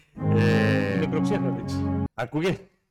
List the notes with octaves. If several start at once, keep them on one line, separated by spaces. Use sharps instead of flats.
G#2 D#3 G#3 C4
C3 F#3 C#4
F#2 C#3 G#3 C#4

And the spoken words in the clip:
Ε, Η νεκροψία θα δείξει. Ακούγε;